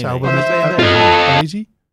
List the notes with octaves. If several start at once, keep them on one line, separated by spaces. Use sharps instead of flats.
C5 E5
F4 A4 D#5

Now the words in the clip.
Sauber. Oh, dat is BMW, ja. Alesi?